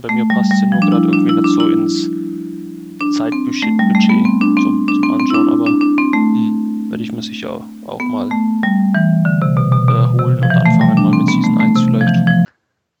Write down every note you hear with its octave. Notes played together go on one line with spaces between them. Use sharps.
A3
G3
G3
F3
D4
E4
D4
E4
D4
E4
D4
C4
A3
G3
A3
B3
C4
D4
C4
D4
C4
C4
E4
D4
D4
D4
C4
A3
B3
A3
G3
E3
D3
C3
B2
B2
B2
C3
F3
E3
A3
G3
D4
C4
B3
A3
A3
C3
F3
E3
F3